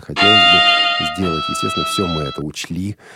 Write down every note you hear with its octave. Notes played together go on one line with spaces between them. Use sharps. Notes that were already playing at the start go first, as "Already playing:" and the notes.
D#5 F5
E5